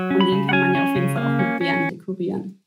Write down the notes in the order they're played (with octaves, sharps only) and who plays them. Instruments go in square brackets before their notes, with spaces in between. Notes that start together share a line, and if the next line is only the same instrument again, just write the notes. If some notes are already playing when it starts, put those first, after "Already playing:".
Already playing: [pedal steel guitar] F#3
C#4
B5
C#3
F#5
C#4 G#5
C#4
C#3
A#3
C#4
C#4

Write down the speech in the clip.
Und den kann man ja auf jeden Fall auch mit Beeren dekorieren.